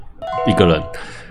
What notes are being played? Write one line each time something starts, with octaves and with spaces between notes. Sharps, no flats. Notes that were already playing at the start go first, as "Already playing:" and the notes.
E5
F#5
C6
B4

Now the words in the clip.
一个人，